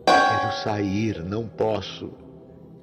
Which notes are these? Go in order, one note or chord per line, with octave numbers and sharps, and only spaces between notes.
C#4 F#5 G5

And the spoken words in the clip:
Quero sair, não posso.